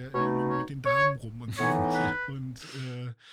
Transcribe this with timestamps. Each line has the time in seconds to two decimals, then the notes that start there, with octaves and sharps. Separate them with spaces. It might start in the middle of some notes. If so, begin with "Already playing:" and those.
0.13 B2 A3 D#4 C#5
0.50 C#5
0.86 C#5
1.57 A2 E3 B3 D#4 C#5
1.94 B4